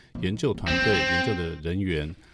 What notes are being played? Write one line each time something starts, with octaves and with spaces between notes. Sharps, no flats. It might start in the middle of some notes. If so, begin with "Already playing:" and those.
F3
G3
E3 C4
F3
G3 C4